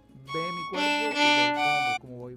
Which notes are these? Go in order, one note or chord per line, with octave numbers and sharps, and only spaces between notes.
C#6
D4 E7
D4
F#5 D6